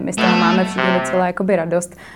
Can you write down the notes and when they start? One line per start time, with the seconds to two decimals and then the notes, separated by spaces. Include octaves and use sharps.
0.18 B2 A3
0.78 C3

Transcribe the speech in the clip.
My z toho máme všichni docela jakoby radost.